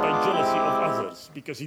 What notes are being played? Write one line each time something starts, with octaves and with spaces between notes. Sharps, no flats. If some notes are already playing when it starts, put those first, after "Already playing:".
Already playing: G#3 B3 D4 F4 G#4
D6
G#3 C4 E4 G4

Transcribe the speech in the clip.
by jealousy of others because he